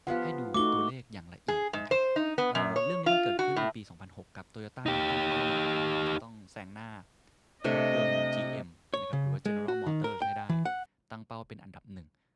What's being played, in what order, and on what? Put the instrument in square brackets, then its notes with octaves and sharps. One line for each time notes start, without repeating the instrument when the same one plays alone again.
[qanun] F3 B3 G4 [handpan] F5 F#5
[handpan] A3 D#4 [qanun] F#4 [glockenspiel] D6 G7
[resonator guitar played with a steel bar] G#4
G#2
C5
D#4
B3
F#2
C#5
F4
F#4
A2
[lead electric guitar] D#4 G4
[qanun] C3 A3 D4 [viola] D#5
[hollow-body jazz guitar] C#5
C#3
G#3
F#4
D#3
A#4
G5
E3
F#5